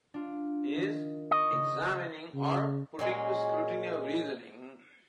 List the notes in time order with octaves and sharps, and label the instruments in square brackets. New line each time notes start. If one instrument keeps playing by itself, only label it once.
[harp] D4 F4
D#3
[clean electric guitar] D#5 [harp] C#6 D6 A#6
[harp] C#3 D#4 A#6
[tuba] C#3
[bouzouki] A#2 F#3 G#3 C#4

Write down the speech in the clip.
Is examining or putting to scrutiny of reasoning